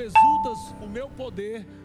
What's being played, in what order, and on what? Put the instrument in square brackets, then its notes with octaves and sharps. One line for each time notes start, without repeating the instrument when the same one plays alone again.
[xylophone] A5